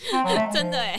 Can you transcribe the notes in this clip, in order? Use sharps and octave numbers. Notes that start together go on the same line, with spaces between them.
C4
F#3
A3
G#3
F3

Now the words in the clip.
真的哎。